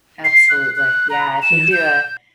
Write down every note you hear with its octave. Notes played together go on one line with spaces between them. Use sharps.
C7
F#6
F#6
A#5
E7
G6